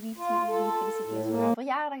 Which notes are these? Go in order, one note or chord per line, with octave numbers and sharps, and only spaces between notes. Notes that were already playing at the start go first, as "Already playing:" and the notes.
F4
A4
A2
A#3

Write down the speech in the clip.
Wie heeft die, die gefeliciteerd voor haar verjaardag?